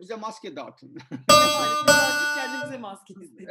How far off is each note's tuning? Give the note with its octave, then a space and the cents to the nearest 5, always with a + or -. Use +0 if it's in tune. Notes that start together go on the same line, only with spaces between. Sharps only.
D4 +35
D4 +5